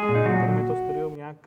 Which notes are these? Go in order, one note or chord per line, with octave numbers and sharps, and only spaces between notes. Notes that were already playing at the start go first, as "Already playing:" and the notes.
Already playing: G#3 G#4
A#2
D#4
A#2 F#3 F#4
F#3